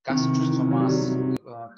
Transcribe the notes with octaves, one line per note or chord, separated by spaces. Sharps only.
C3 D#3
E3
C3
F#3
G3
F#3
C3